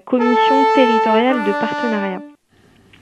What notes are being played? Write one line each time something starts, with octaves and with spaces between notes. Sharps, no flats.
A4
D4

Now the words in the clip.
commission territoriale de partenariat.